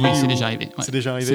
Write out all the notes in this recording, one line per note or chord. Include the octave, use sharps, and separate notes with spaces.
D4 F4 C5 F5 A5 C#6